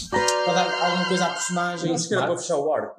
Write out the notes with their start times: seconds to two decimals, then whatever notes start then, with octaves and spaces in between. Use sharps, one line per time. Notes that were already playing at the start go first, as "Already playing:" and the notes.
0.12 F#4 B4 D5 A#5 C6 F6 G6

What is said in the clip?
para dar alguma coisa à personagem. Acho que era para fechar o ar.